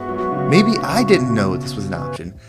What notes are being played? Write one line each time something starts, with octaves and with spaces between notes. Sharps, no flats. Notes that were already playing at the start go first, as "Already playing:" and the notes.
Already playing: G#3 B3 F#4 E5 C#6
F#3
C#3
C#3
B2
B4 G#5 C#6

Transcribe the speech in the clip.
Maybe I didn't know this was an option.